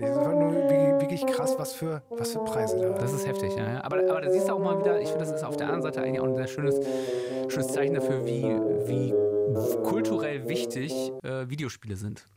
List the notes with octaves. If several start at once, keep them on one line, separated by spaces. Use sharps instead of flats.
C#4
D4
D4
C#4
C4
B3
C4
A#3
A3
A3
F#3
F#3
G3
F#3
F#3
G3
G3
G#3
D#3
D#3
D3
C#3
C3
C3
C#3
C3
B2
C3
C3
C3
C#3
C3
A#2
A2
G#2
G2
G#2
G#2
A2
B2
A#2
A2
A2
A#2
B2
A#2
C3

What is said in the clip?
Es ist einfach nur wie- wirklich krass, was für, was für Preise da. das ist heftig. Ja. Aber, aber da siehst du auch mal wieder, ich finde, das ist auf der anderen Seite eigentlich auch ein sehr schönes, schönes Zeichen dafür, wie, wie kulturell wichtig äh, Videospiele sind.